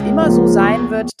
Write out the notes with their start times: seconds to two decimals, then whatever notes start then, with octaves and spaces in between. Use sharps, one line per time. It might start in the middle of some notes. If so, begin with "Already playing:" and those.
Already playing: C#2
0.21 C#3 F3 A#3
0.60 E2 C#6